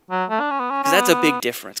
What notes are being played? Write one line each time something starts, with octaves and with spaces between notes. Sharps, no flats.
F#3
A3
D4
C#4
B3
C#4
C#4
B3
B3